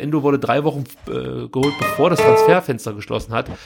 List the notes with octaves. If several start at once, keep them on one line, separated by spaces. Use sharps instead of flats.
C6
D#5
A3